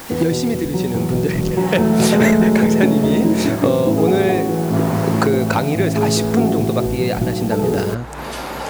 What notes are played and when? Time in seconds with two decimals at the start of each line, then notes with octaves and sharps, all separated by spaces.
0.10 E2 B3
0.31 B2
0.53 E1
0.74 F#3
0.94 E2
1.15 B2
1.35 E1
1.57 F#3
1.77 E2 A3
1.99 B2
2.12 G#3
2.19 E1 A3
2.40 F#3
2.61 E2 B3
2.82 B2 C#4
3.03 E1 D#4
3.24 F#3 E4
3.44 A2 C#4
3.61 C#4
3.65 E3 B3
3.86 A1 E4
3.97 G#4
4.07 A1 F#4
4.28 A2 F#4
4.49 E3
4.70 A1
4.91 A1
5.11 A2
5.32 E3
5.53 A1
5.75 A1
5.95 A2 G#4
6.16 E3
6.36 A1 F#4
6.57 A1
6.79 B2
6.99 F#3
7.21 B1
7.42 B1
7.51 A4
7.62 B2 G#4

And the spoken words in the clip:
열심히 들으시는 분들에게 강사님이 어, 오늘 그 강의를 40분 정도밖에 안 하신답니다.